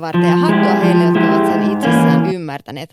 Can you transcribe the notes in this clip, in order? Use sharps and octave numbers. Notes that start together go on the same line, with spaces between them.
F3
G#3 E4 G4
F3
G#3 E4 G4
G#2
E3 A#3 C#4